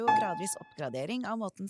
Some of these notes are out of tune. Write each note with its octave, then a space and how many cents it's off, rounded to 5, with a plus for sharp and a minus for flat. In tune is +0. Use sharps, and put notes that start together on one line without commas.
A5 -40